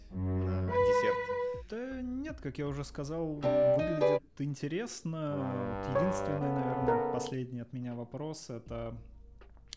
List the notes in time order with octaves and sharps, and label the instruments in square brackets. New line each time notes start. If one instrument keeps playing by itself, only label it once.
[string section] F#2
B4
[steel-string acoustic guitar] C3 G3 D4
D#4 D#5
G4 G#4 B4 D5
[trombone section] G2
[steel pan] C#5
[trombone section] C#3 B3 A4
[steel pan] A#4